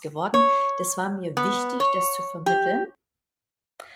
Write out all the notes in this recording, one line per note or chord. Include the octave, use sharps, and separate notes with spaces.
C#5
B3
C#5
G4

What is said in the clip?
geworden. Das war mir wichtig, das zu vermitteln.